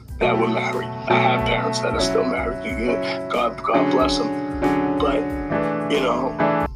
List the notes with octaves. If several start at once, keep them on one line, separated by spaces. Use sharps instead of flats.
B2 F#3 A3
B2 F#3 A3
F#3 C#4 E4
F#3 C#4 E4
D3 F#3 C#4 G#4
D3 F#3 C#4 G#4
E3 A3 D4 G#4 B4
E3 A3 D4 G#4 B4